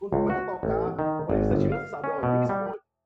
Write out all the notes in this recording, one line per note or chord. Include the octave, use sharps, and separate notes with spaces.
C#2
F#4
A1
D#3
G#1
G1
F5
C#4
B2
G3